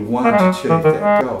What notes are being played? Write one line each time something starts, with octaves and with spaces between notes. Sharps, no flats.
A#3
G#3
F#3
E3
D#3
G#3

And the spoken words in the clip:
ones achieved that goal.